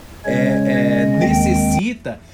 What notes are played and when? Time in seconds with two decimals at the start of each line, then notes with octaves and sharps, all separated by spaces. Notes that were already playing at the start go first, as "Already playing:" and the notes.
0.24 C#3 G#3 C#4 C#5
0.73 D#5
1.20 D#2 D#3 G#3 C4 G5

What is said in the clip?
é, é, necessita,